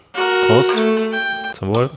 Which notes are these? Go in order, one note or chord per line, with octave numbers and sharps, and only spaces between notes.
F#4 A#4
A3
G5